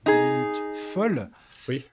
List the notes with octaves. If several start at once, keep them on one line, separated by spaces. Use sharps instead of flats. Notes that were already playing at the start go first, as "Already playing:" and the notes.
D#4 G#4